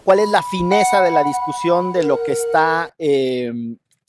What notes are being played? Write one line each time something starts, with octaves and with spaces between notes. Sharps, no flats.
B5
F#5
A#4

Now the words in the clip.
¿Cuál es la fineza de la discusión de lo que está em,